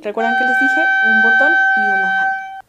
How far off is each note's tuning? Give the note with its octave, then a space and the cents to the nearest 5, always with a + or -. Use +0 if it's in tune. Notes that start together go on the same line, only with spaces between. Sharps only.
G5 -25